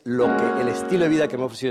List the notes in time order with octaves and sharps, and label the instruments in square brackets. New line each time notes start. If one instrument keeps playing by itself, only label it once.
[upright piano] G#3 A#3 C#4 F#4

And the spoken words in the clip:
lo que, el estilo de vida que me ha ofrecido